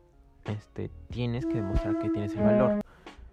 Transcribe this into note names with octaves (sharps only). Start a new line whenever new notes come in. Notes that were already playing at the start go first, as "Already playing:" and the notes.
E4
G#3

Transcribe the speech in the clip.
este, tienes que demostrar que tienes el valor.